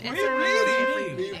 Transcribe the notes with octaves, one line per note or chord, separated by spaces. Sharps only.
C5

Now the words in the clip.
es, eso Free es que bleeding. free bleeding.